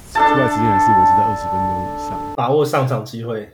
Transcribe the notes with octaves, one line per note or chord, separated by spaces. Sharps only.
D4 A4 A5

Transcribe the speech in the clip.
出来时间还是维持在二十分钟以上，把握上场机会。